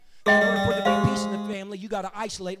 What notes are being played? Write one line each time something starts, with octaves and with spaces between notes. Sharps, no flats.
G#3 G#4 D#5 G5
G3
G3
G3
G#3 G4 C5 F5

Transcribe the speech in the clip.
that in order for there to be peace in the family, you got to isolate